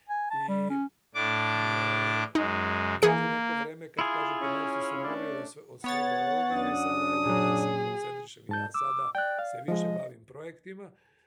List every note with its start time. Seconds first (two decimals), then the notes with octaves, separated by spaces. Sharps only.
0.10 G#5
0.31 A5
0.48 G3
0.70 C#4
1.15 A2 D4 D6
2.35 F#2 G#3 D#4
3.02 E3 A#3 G#4 C#7
3.99 E4 F4 G#4
4.41 C#4
5.04 A3 C#4 D4
5.84 B3 C#5 F#5 A6
6.52 F#2 C#4 D4 D#6
7.26 A#2 F#3 G#4
8.49 G#2 A5 G6
8.74 D6 E6
9.15 D5 G5 F#6
9.39 F5
9.68 F3 G#3 D#5